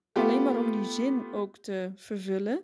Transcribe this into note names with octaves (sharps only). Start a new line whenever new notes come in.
A3 B3 F4 G4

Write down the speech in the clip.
Alleen maar om die zin ook te vervullen.